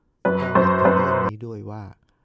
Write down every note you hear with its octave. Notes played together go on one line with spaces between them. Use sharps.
F#2 B4
F#2 C5
F#2 B4